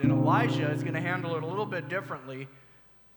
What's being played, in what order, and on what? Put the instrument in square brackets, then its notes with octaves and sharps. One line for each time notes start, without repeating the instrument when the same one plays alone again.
[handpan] B2 D3 C4 C#4 D#4